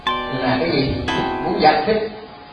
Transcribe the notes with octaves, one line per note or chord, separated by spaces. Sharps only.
B2 D5 G5 A5 C6
C4 E4 F#4 G#4 G5 A5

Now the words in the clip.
là cái gì? Muốn giải thích